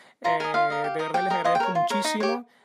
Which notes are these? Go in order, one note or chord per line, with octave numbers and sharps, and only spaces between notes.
F4 A#5
A#4 D#5 G#5
F4 F5
A#4 D#5
G4
A#4 D#5
G4 G5
A#4 D#5
F4 D#5
G5
A#4 C#5
F4
A#4 C#5
D#4
G4 C#5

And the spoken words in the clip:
Eh, de verdad les agradezco muchísimo.